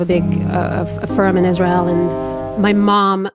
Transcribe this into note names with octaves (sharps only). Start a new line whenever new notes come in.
G#1 G2 E3 G#3
C3 C4 D#4 G4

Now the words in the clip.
a big uh, a firm in Israel, and my mom,